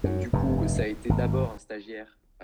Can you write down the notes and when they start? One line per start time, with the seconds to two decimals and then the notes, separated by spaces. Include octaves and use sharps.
0.04 F#2
0.33 F1 G2
1.09 G#1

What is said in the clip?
donc du coup ça a été d'abord un stagiaire